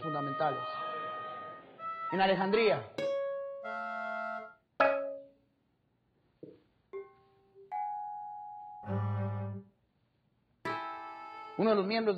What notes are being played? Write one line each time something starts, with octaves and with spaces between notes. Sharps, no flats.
D#5
E5
A#5
E4
C#5
A3 E5 F5
C#4 D#5 E5 G#5
G4
F#5 G#5
G#2 G3
E4 G4 A4 G#5 C6 E6 A6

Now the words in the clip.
fundamentales. En Alejandría. Uno de los miembros